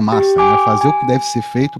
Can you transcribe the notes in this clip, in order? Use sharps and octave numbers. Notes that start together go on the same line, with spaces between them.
G4
G5 G#5 D6
G#5